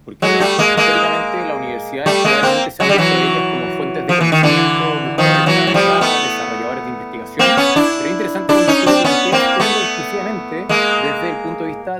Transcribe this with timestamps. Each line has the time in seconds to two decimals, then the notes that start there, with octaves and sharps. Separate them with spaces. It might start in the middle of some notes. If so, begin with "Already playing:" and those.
0.22 F#3 G#3
0.40 G3 A3
0.59 G#3 A#3
0.77 G#3 A#3
2.06 G3 A3
2.24 G#3 A#3
2.43 A#3 C4
2.80 F#3 G#3
2.89 G3
2.98 E3 F#3
4.09 F3
4.21 E3
4.32 D#3
4.43 D3 E3
5.18 D#3 F3
5.46 E3 F#3
5.67 F#3
5.74 F3 G3
6.01 A3 B3
7.39 A#3 C4
7.57 B3 C#4
7.76 D4 E4
8.49 D4 E4
8.68 C#4 D#4
8.86 C4 D4
9.04 B3 C#4
9.32 A#3 C4
9.60 A3 B3
10.69 G#3 A#3